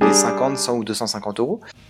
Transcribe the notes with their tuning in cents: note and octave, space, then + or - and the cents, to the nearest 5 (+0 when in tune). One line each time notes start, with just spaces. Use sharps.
G3 +0 D4 +0 G#4 +5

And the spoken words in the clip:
des 50, 100 ou 250 euros.